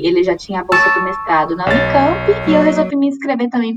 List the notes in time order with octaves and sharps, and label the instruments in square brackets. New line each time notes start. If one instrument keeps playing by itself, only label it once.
[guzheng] A5 [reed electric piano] C#6 E6
[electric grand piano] B1 C#5 A6
[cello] F#3 A#3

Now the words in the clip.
Ele já tinha a bolsa do mestrado na Unicamp e eu resolvi me inscrever também